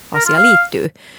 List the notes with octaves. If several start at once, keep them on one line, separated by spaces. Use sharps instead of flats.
A#4
F4
F5